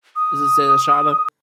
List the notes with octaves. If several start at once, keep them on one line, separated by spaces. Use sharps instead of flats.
D#6